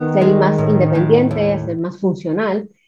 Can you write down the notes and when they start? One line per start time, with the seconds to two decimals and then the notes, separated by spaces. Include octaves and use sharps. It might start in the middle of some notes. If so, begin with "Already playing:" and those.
Already playing: D#3 B3
0.21 G#3
0.58 A2
0.95 A2
1.31 D#2